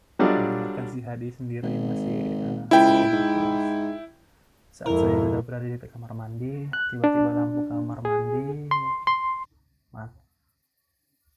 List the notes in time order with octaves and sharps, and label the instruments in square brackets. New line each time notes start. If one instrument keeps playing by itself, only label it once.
[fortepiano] F#3 G3 D4 F4 A4 D#5
[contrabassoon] G#1
[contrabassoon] C#2 [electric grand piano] E4 G5
[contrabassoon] G#2
[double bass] F2 G#2 [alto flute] E4 [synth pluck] A#4
[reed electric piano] F#6
D4
G#4
C6
C6